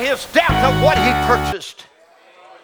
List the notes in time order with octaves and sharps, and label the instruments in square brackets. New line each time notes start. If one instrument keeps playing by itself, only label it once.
[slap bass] G#1 D#3 [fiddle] F#4 F#5
[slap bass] D2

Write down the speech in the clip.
his death of what he purchased.